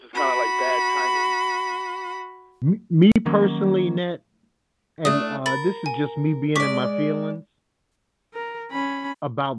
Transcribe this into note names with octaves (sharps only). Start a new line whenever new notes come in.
F#4 B5
D#3 F#3 A#3 C#4
A3 D4 D#6
A#4 B5 A6
G#5
G#3 D5 C#6 D6 B6
A#4
C#4 B5